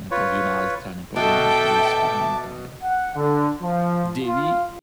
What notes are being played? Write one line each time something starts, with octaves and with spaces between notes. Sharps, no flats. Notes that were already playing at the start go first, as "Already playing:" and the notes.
F4 B4 C#5
B2 A4 E5 G5 A5 D6
F#5
D3
F3
F4